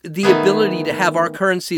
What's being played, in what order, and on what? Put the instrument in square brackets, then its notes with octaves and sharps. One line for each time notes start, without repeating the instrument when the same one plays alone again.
[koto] D#3 A3 B3 G#4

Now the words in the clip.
the ability to have our currency